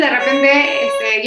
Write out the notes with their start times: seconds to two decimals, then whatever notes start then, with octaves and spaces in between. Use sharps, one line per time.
0.20 C#5
0.62 C#5